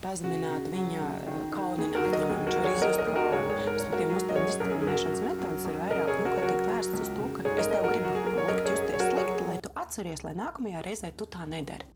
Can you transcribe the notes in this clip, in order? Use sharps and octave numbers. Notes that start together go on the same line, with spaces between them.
C#3 F#4
C#3
F#3
C#3
D#3
D#3
D#2 G#4
F#4 A#4
F#3
A#4 D#5
D#2 G#4
F#4 A#4
F#3
G#4 C#5
F#5
D#2 A#4 D#5
A#4 D#5
D#2
F#4 A#4
G#2 G#4 C#5
G#4 C#5
G#2
A#4
G#2 C#5
F#4 A#4
F#3
D#5
F#2 G#4 C#5
F#2 A#4
G#4
G#4
F#2 F#4 A#4
F#2
F#3
F#2
C#3 A#4 D#5
G#4 C#5
C#3
F#4 A#4
C#5
F#3 F#4 A#4
F#3
C#2
C#3
G#2 G#4 C#5
A#4 D#5
G#2 A#4 D#5
F#4 A#4
F#3
F#4
G#4
F#3 A#4
C#5
F#2 A#4 D#5
G#4 C#5
F#3
G#4
C#5
F#3 F#4 A#4
G#4 C#5
F#3
G#4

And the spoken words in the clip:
pazemināt viņa, kaunināt viņu. Viņš var izjust kaunu. Respektīvi, mūsu disciplinēšanas metodas ir vairāk nu, teikt, vērstas uz to, ka es tev gribu likt justies slikti, lai tu atceries, lai nākamajā reizē tu tā nedari.